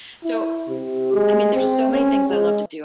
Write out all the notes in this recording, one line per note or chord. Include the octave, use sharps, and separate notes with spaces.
E4
C3
G#3
C4
C#4
G#3